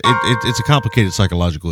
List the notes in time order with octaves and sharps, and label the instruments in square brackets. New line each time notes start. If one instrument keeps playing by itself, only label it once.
[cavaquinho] A#4 C5 C#6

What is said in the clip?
it, it it's a complicated psychological